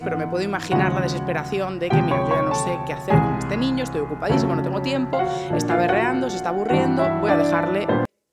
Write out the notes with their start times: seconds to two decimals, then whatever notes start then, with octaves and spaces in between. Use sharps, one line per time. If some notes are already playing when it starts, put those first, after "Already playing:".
Already playing: G#2 E3 B3 F#5
0.71 D#2 C#3 F3 G#3 F#4 F#5
1.90 D2 C3 F3 G#3 G4 G5
2.11 C#5 C#6
2.31 C#5 C#6
2.51 A4 A5
3.10 C2 C3 E3 G#3 G#4 G#5
4.29 F2 C#3 F#3 A3 C#4
5.13 F5
5.19 F#4 F#5
5.50 A#2 F3 A#3 D4
5.70 F4 F5
5.89 F#4 F#5
6.69 G2 E3 G3 F#4 F#5
6.99 E4 E5
7.28 D4 D5
7.88 A#2 G3 B3 D4 C5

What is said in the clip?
pero me puedo imaginar la desesperación de que, mira, yo ya no sé qué hacer con este niño, estoy ocupadísimo, no tengo tiempo, está berreando, se está aburriendo, voy a dejarle